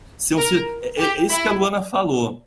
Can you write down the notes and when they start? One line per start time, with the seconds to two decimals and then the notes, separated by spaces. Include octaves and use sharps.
0.36 A#4
0.99 G4
1.29 E4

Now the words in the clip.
Ser um, é, é isso que a Luana falou.